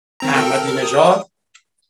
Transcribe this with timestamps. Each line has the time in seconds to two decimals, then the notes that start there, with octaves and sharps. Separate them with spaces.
0.20 D#3 C4 A#5
0.34 A4 A#4 G5
0.67 A#4
0.82 D#6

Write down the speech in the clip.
احمدی نژاد.